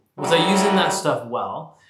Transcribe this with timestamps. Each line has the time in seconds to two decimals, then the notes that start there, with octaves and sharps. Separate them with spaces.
0.20 A2 C#3 E3 F#3 G3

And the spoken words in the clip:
Was I using that stuff well?